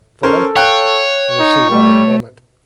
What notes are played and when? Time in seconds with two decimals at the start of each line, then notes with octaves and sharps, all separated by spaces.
0.23 C#4 A4 A#4 C5
0.56 C#5 F5 G5 F#6
1.40 D#4
1.71 G3 A3